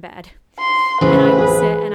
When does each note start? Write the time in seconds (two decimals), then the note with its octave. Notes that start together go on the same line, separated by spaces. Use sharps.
0.59 C6
1.01 A1 C#3 E3 C4 B4
1.38 G#4